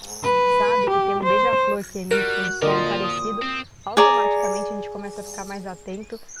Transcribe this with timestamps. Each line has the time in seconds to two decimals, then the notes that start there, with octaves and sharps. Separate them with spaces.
0.24 B4
0.90 G4
1.23 C5
2.11 G3 F#4 A#4 F#6
2.62 A#2 D3 F3 C4 A#4 D#5
3.02 D#6
3.42 C4
3.97 G#4 D5 A#5